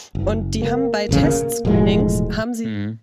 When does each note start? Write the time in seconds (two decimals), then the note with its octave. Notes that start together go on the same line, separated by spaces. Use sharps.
0.15 F#1
0.62 A#3
1.09 D#1 A1 C#3
1.23 A#3
1.65 E1 A2 F3 G#3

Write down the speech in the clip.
Und die haben bei Testscreenings, haben sie Mhm.